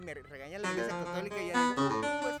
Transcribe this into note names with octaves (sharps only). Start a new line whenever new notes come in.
F#3
A#2
F3
F3
G#3
B3
C#3
A2
D4
D4